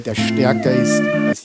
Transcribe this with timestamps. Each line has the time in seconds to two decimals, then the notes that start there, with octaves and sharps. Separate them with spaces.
0.18 A2 A3 C4 F4 F5
0.65 D#3 A3 D4 F4 D5
1.13 D#3 A3 D4 F4